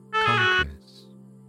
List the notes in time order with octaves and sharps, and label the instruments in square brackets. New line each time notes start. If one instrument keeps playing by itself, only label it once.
[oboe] A4
G#4
F#4